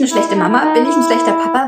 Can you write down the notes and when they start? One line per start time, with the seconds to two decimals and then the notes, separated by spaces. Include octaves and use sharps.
0.11 E4
0.28 E4
0.35 D#4
0.49 E4
0.60 D#4
0.84 E4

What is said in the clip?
eine schlechte Mama? Bin ich ein schlechter Papa?